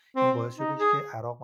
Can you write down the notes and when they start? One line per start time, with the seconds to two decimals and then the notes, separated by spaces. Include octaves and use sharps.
0.16 C4
0.58 D#4
0.78 G#4